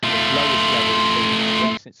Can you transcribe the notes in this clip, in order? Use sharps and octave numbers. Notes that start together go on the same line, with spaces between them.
A3 F4